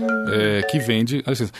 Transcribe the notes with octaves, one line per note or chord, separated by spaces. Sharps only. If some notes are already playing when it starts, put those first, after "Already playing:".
Already playing: A4 C#5 F#5
F6
F6
G6
A4 C#5 F#5 A6
A#6